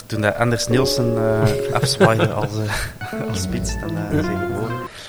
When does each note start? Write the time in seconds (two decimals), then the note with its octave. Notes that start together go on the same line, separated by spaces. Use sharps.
0.15 D5
0.70 D4 F#4 G#4 C#5
3.01 F#5
3.13 A3
3.34 F#2
3.49 A1
3.69 A5
3.85 E3
4.10 F#2
4.24 F4
4.36 F5
4.49 B2
4.70 C5